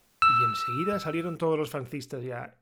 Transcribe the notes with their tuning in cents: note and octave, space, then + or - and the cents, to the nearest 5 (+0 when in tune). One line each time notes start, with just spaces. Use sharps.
E6 +5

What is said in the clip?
y enseguida salieron todos los francistas ya.